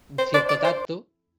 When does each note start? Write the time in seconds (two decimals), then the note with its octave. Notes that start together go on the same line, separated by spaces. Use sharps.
0.18 C5
0.34 D5
0.49 D5
0.64 C5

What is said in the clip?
cierto tacto